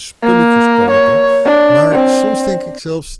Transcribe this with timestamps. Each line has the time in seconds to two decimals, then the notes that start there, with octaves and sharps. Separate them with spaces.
0.22 A#3
0.91 C#5
1.45 D4
1.92 C4